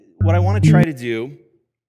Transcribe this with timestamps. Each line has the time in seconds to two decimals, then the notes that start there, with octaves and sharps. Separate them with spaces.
0.21 G2
0.63 D#3 A3